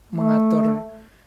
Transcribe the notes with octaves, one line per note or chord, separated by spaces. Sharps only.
A3